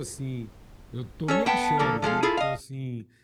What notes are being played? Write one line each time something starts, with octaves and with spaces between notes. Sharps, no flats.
C#4 A4 C#5
B3 B4 G5 A5
D3 F3 A#3 A4
F3 G#3 A4 F5
E4 F4 G#4 A4
D#5 F5